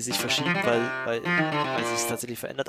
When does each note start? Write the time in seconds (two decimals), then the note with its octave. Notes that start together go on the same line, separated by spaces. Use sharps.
0.11 G2
0.19 A#2
0.28 C3
0.38 D3
0.46 F3
0.55 G3
0.63 G#3
0.72 C3
1.25 F3
1.38 D#3
1.52 D3
1.64 C3
1.78 A#2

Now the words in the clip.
sich verschieben, weil, weil, weil sich tatsächlich verändert.